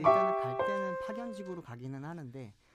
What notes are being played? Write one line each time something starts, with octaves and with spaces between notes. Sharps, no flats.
G4 E5 C#6 D6
C5